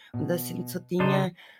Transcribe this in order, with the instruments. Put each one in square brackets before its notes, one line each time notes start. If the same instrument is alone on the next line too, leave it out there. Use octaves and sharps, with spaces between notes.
[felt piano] B2
[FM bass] C#3 [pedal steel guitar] D4 D#4 C5 [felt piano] G4 G#4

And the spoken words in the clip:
Und das sind so Dinge,